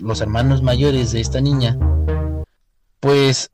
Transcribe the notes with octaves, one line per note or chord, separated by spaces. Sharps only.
D#2
C#3
C#2
C3
C2
C3
D#2
D#3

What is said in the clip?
los hermanos mayores de esta niña, pues